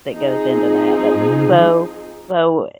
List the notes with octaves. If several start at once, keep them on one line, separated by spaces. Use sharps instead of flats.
F3 C4 D#4 G#4